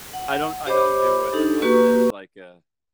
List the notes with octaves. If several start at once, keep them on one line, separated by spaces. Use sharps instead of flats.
F#5
G4 C5 C#5 D#5 B5 D6
D4 D#4 G4 A4
A#3 F#4 G4 B4 A#5 C#6